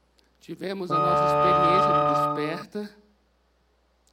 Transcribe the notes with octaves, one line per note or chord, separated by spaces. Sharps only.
D3 D#6